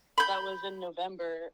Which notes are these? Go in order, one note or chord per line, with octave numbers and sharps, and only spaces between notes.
B5 G6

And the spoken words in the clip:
that was in November.